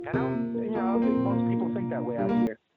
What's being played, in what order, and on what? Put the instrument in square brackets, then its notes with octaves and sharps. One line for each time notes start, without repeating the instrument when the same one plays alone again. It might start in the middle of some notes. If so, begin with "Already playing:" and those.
Already playing: [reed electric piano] F4
[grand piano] C3 [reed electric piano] A#4
[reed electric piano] A#3
A#4
[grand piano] A#3 [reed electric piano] F4
[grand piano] A#3 [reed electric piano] A#4
[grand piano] C4
[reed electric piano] A#2
[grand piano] A#3
[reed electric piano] F4
D4
C3
D4
[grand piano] G3 [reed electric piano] D4
[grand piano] A#3